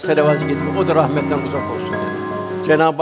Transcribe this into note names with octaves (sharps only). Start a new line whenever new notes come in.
F#3 F#6
G#6
D#3
B6
F#2 C#7
F#2
F#3
D#3
F#2 C#7
F#2
G#2 B6
F#3
G#2 G#6
F#3
G#2
F#3